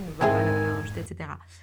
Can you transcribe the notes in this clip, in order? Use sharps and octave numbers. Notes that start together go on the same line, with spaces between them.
G#2 D#3 E3 G#3 C4 E4 G#4 G#5